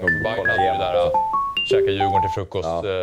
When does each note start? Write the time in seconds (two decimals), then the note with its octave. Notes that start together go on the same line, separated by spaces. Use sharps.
0.08 A6
0.45 G#6
0.58 G5
0.94 C5
1.14 A5
1.33 C#6
1.57 F7
1.71 G4
2.00 G5
2.15 A5